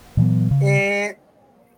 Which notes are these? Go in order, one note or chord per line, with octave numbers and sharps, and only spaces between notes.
A#2 E3 F#3 B3
C#3